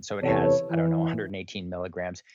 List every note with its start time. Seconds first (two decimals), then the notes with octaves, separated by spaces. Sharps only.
0.22 E2 C3 A4 B4 C#5
0.70 E3